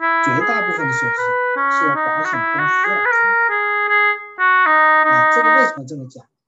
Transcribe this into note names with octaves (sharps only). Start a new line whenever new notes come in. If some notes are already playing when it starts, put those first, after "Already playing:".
E4
G#4
A#4
B4
C#4
D#4
F#4
E4
F#4
G#4
B4
A#4
G#4
G#4
F#4
D#4
D#4
D#4